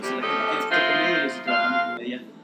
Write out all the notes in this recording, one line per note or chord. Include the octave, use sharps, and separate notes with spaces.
A2 C3 G3
F3 C#4 G4 A4 D#5
D#3 E4 F4 C5
G2 F4 F5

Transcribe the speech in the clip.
O sea, la gente quiere escuchar comedia y yo estoy trabajando en comedia.